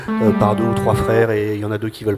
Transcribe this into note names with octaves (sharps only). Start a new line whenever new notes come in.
A3
G3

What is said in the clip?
euh, par deux ou trois frères, et il y en a deux qui ne veulent